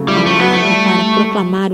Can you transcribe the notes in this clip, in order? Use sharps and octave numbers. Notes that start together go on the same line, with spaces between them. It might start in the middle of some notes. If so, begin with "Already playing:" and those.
Already playing: C#3 F#3 A3
G3 E4
F#3 A3
B3 E4
A3
G3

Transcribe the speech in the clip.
palavra, para proclamar